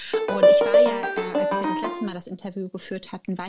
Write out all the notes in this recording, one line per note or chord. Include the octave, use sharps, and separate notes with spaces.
A4
B4
D5
A#4
D5
A#3
G4
A4
D4
G3
D#4
F4